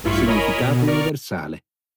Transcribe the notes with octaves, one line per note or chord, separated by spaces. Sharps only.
A1 G2 E4 F4 B5 C#6
A#4 C#5 D#5 G#5 B5 D#6
B2
A#4 D5 C#6 F6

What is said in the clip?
significato universale.